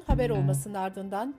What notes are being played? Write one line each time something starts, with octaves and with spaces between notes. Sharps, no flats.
D3
C#3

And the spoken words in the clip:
haber olmasının ardından